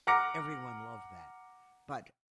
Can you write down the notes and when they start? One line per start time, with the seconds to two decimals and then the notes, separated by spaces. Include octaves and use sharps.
0.07 F#5 A#5 D6 F6 A#6 C#7